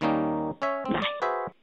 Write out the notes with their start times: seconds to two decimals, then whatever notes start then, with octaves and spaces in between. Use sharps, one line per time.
0.01 D#2 D#3 G3 A#3 C#4 D#4
0.62 C#4 C#5 E5
0.85 C4
1.02 D5
1.22 F#4 G#4 B4 C5 E5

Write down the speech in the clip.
nej,